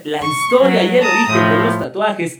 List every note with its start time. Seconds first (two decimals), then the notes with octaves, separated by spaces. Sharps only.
0.23 C#6
0.60 F#3
1.00 A5 A#5 D#6
1.33 A2 F3